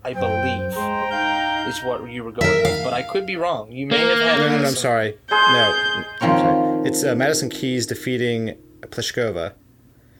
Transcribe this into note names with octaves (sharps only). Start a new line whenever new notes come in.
F#2 C5 G5
G#3 C5 G5 A#5
D#4 F5 G5 G6
A#4 E5
F5
A#3
G#3 G#4 C6 G6
D#3 F3 C4 A#4 C#5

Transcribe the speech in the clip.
I believe is what you were going with, but I could be wrong. You may have had. No, Madison. no, no. I'm sorry. No, I'm sorry. It's uh, Madison Keys defeating Pliskova